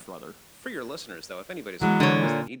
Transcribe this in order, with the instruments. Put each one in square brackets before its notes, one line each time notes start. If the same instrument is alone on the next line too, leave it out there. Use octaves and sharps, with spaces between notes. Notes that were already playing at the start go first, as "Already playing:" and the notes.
[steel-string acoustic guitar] E3 G#3 B3 [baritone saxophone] F#3
[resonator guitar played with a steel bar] D3 C#5
[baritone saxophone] A#2